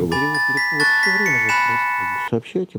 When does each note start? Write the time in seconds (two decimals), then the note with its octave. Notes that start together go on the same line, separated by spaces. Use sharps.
0.11 G#5 B5 D6 A6
0.35 A6
0.57 B6
0.80 A5 C#6 F#6 A6
1.03 B6
1.26 C#7
1.49 G#5 B5 F#6 E7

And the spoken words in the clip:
другого. переход, переход- вот все время же это происходит. Сообщайте,